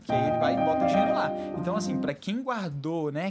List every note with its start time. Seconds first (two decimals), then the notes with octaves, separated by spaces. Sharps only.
0.09 A#2 D#5 G5
0.25 A#2 D#5 G5
0.41 C4 D5 F5
0.57 D#3 D#5 G5
0.69 C4 D#5
0.81 D5 F5
0.90 G3 D#5 G5
1.06 D4 D#5 G5
1.22 F4
1.38 D4
1.54 F3
1.70 G2
1.86 C4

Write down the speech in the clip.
Que aí ele vai e bota o dinheiro lá. Então, assim, para quem guardou, né?